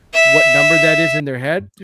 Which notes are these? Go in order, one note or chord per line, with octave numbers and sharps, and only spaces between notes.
E5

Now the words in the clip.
what number that is in their head.